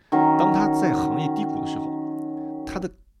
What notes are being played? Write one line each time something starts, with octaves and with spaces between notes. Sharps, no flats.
D#3 F#3 C#4